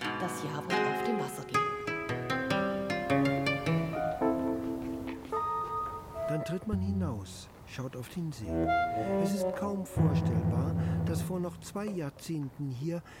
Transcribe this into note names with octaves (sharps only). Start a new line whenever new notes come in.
G#2 B2
G#3 C4 F#4 G#4
G#4
E4
B2
C4
G3
F4
C#3
F5
D5
E3
D#5 F5 F#5
C4 E4 A4
A4 A#5 D#6
E5
F#2
E2
F5
A2
G3
F#3
F#2
F2 G#2 D#3 E3